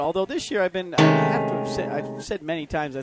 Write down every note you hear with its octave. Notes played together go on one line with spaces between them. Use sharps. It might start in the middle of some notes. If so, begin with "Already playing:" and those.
C3 D#3 G#3 A3 C#4